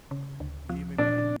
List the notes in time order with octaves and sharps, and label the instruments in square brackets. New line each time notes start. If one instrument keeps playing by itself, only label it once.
[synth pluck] C#3
D2
F3
[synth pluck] A#2 [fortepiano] D4